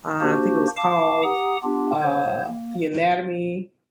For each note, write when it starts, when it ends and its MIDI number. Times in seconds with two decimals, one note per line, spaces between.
0.21 0.67 58
0.21 0.67 62
0.21 0.67 66
0.21 0.67 67
0.21 0.67 72
0.77 1.21 77
0.77 1.21 81
0.77 1.21 86
1.23 1.57 67
1.23 1.57 78
1.23 1.57 82
1.23 1.57 87
1.63 1.92 59
1.63 1.92 62
1.63 1.92 65
1.63 1.92 67
2.02 2.40 72
2.02 2.40 73
2.47 2.74 58